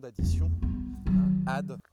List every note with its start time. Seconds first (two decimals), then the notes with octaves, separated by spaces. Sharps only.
0.19 E2 A3
0.62 G3 B3
1.06 D#3 F#3